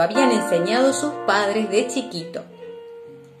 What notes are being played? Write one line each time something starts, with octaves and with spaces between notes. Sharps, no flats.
D4 F4